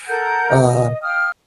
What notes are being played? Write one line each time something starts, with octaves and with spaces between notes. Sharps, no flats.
A4 A#4 F#5 G6
D#5
F5 G5 D#6 F6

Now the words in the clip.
А,